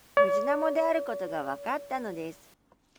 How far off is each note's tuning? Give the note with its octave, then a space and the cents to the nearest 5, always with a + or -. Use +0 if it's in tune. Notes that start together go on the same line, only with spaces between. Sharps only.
C#5 +45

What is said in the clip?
ムジナモであることが分かったのです。